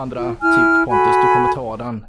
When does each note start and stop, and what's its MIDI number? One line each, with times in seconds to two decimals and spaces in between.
0.17 0.33 65
0.40 0.83 64
0.40 0.83 80
0.40 0.83 89
0.89 1.51 66
0.89 1.51 69
0.89 1.51 80
0.89 1.51 83